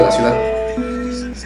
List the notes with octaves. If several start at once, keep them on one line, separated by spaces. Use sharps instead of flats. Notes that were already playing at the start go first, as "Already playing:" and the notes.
Already playing: E5 A5
A4
B3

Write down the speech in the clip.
la ciudad.